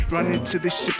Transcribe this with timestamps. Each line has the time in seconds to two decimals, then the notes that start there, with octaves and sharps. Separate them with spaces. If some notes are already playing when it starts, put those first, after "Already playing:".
0.17 A#2 G3 A3 B3 C4 C#5
0.34 F#1 B2 C4 F#7
0.47 G#6
0.66 C#5 D#5 G5 B5
0.79 A#3 C4 C#4 F#4 G4 A4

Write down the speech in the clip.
run into the ship